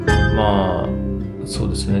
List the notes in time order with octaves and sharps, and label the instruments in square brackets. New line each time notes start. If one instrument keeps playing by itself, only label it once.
[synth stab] G#1 D2 G#2 G#4 G6 A6